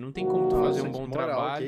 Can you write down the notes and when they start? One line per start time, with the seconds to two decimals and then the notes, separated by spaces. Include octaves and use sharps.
0.15 F2 C3 D#3 F#3 A#3 F#4